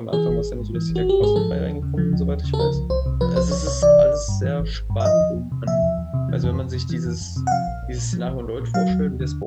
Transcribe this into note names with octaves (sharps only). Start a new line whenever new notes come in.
E3 G#4
G#1
G#1
G#2
E3
G#1
F#4
G#1 G4
G#2 G#4
F3 A4
D#2
D#2
C#3
F3
D#2
D#2
C#3
A4
F3 A#4
C2
C2 C5
C3
F3 B4
C2 C5
C2 C#5
C3 C#5
E3 D5
G#1
G#1
G2
E3
G#1
G#1
G2
E5
F3 D#5
E2
E2
C3
F3 E5
E2
E2
C3
E3
F2
F2
C3
E3
F2
F2
C3
F#5
F3 F5
A#1
A#1
A#2
F3
A#1
A#1
A#2
F#3 F5
D#2
D#2
D3